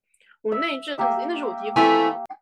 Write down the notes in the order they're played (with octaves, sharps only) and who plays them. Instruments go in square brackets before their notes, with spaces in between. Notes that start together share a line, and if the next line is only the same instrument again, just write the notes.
[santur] E5
A#3 G4 E5
[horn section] E3 A3 [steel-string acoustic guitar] C4 E4 G#5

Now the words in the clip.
我那一阵子，那是我第一份工作，